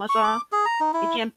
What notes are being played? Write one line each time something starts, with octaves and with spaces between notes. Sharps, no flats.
C#6
D6
G#4
A#5
D#4
E4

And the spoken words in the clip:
az a egy ilyen